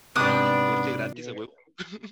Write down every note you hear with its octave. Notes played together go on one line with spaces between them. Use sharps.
G#2 C3 B3 D4 D6 D#6 F#6